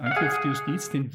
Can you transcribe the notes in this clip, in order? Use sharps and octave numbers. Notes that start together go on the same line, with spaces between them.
F5
F#5
G#4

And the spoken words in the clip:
Angriff auf die Justiz, den